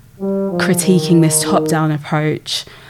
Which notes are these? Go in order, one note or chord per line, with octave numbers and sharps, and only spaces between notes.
G3
F3
D#3
D#3